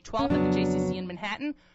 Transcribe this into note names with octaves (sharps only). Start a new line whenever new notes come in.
C#4
F2 C#3 F#3 B3 D4